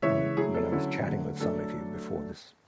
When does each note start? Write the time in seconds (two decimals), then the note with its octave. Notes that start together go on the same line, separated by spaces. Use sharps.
0.02 C#3 E3 G#3 C#5 E5
0.37 F#3 A3 E4 G#4
0.54 A4
0.72 D3 F#3 C#4 E4
1.06 D3 F#3 A3
1.40 F#3 A3 D4 A4